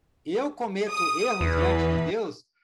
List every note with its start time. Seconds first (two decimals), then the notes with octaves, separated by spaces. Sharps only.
0.89 D#6
1.41 E2 E3 B4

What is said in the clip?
eu cometo erros diante de Deus,